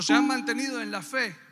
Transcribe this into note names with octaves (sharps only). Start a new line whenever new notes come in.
D4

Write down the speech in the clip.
se han mantenido en la fe,